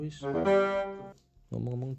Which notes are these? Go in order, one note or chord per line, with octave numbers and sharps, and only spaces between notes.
C#3
E2
G3